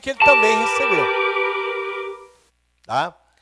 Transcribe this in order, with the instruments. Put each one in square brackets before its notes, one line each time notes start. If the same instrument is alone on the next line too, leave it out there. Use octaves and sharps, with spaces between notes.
[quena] G4 [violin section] A#4 B4 D6 [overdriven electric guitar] A5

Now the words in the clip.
que ele também recebeu. Tá?